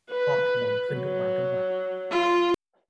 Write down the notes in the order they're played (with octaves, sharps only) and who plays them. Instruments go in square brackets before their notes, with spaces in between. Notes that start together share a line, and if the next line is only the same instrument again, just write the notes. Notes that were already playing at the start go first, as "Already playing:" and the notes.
[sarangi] B4
F#3
[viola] F4